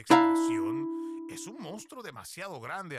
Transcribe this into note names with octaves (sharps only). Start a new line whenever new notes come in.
D4 E4 F5 A#5